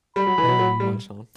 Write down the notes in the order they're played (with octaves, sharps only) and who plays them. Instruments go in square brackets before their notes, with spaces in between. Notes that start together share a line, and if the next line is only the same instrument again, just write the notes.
[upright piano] G3 [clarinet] B5
[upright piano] F#3
E3
F#3
F#3
G3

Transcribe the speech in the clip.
Ähm, mal schauen.